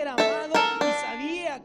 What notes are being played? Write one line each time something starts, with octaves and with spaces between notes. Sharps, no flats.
A4 E5
A4 A#4
D4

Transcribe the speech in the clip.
era amado y sabía